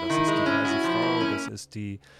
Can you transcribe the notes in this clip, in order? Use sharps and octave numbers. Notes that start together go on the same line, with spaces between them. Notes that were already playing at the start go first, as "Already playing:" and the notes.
Already playing: E4
D#3
G#3
C#4
E4 F#4
F3
A#3
C#4